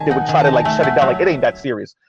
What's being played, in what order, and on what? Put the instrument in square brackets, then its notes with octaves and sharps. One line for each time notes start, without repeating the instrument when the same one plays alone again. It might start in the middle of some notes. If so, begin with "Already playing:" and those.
Already playing: [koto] D#3 [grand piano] G#5 A5
[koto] D#4 [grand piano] F#5
[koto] D#3 [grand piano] G#5
[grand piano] A5
[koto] D#4
[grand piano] G#5
[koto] A3 [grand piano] G#5
[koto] A3 [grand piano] F#5
[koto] F#3 [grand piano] E5